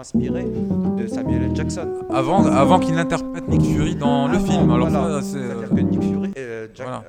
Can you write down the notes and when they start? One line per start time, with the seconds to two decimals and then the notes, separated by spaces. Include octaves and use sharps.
0.14 B1 B2
0.29 B3
0.43 A3
0.56 G3
0.70 F#3
0.85 G3
0.98 A3
1.11 C4
1.25 E1 E2 B2 D#4
1.81 F#4
2.10 E4
2.37 G1 F#2 D#3 D#4
2.64 C4
3.48 E1 D#2 D#3
4.04 B3
4.32 G3
4.48 G3
4.59 D#2 D#3 F#3
4.87 G3
5.71 A1 G2 E3 F#3
5.98 G3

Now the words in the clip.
inspirés de Samuel L. Jackson. Avant, avant qu'il interprète Nick Fury dans le Avant, film. Alors voilà. ça, c'est euh, C'est-à-dire que Nick Fury, euh, Jack- voilà.